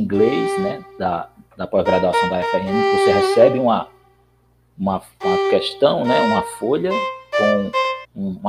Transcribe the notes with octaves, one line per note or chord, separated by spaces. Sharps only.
G4
A#4
A#4
A#4
G4
G4
A#4
C5
D5
C5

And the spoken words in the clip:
inglês, né, da, da pós-graduação da FRN, você recebe uma, uma, uma questão, né, uma folha com um,